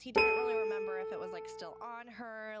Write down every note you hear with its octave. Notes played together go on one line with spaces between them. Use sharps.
A4 D#7